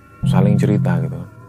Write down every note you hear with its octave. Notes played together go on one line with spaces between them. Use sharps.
C3 F3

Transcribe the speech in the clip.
saling cerita gitu.